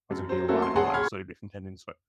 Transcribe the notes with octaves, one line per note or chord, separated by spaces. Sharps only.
F#2
F#3 C5
A3 A#3 C#4 F#4 A4
C6
G#4 C#5 F#5 A5 C6
B5 C#6 F6 G#6